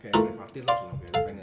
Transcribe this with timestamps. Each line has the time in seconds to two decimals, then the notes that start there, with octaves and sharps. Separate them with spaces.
0.14 E3 A3 A#3 F4 A4 A#4
0.68 D5 F5 C6
1.14 A4 F5